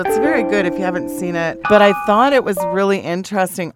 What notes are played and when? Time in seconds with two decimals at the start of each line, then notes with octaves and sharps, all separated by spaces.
0.05 D4 G4 A4 G5
0.25 E4 C5
1.65 G#5 D6 D#6 F#6
2.57 D5 A#5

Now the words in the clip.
It's very good if you haven't seen it. But I thought it was really interesting.